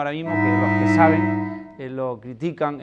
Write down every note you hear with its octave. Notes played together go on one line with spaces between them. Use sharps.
G#2 G3 D#4 E4 E5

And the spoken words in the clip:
ahora mismo que los que saben eh, lo critican